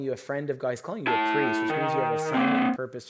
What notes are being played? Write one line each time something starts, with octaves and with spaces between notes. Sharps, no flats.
E4 A5
D#3
A#3 C4